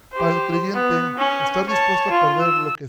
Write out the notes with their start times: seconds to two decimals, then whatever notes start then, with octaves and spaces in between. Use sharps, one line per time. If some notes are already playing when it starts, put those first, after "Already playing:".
0.12 G4 C5
0.74 B3
1.18 C#4
1.68 C#5 A5
2.10 F4
2.40 E6